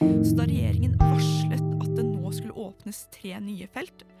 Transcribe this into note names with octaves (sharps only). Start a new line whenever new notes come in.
F2 A2 D#3
A2 D#3 G4